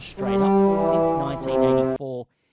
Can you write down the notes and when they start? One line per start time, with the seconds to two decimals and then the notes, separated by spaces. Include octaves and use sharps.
0.18 G3
0.68 E3
1.41 C3